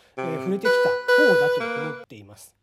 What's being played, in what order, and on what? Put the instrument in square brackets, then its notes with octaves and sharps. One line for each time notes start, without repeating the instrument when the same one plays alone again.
[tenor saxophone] C3
B4
B4
A#3